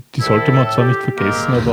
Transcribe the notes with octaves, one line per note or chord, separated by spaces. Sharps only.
C2 D#3 E4 A4
A2 A4
G4
G#3 A#3 C4 G4 A#4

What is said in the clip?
die sollte man zwar nicht vergessen, aber